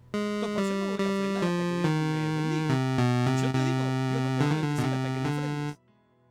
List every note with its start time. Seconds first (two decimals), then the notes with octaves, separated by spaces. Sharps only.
0.14 G#3
0.58 G3
0.99 G3
1.42 F3
1.84 D#3
2.69 C3
2.98 B2
3.27 C3
3.55 C3
4.41 D3
4.51 D#3
4.63 D3
4.78 B2
4.84 C3
5.25 D3